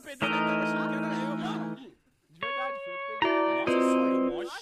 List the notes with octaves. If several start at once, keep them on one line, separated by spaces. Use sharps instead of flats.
E3 A3 D#4 A#4 D#5
C#5
E4 F#4 D5 E5 A#5
C4 F4 B4 D5 D#5